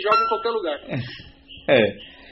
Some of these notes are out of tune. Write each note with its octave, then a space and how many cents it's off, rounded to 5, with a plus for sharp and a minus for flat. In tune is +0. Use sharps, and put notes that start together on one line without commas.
E6 +45